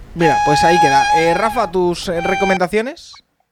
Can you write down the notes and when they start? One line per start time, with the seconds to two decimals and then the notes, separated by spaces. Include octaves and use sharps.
0.21 G#5
2.19 G5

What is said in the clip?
Mira, pues ahí queda. Eh, Rafa, ¿tus eh, recomendaciones?